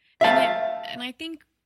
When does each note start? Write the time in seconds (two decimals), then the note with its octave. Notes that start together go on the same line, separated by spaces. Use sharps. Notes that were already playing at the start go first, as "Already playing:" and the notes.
0.21 E5 F5 A5